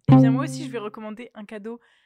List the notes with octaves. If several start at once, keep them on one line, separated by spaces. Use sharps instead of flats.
C#3 C4